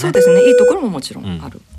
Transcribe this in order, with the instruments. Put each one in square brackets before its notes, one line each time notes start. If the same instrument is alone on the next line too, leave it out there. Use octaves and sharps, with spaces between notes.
[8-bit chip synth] B4